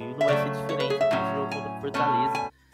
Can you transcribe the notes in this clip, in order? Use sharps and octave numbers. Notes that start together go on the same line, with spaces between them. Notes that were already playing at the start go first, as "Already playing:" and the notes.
Already playing: A2 G#3 B3
E5
C#3 F#3 A3 D5
C#5
B4
G#4
E5
A2 F#3 C#4
G#5
B2 A3 C#4
G#5